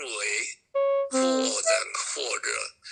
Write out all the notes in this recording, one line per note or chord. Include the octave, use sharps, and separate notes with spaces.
C#5
C4
E5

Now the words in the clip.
为或冷或者，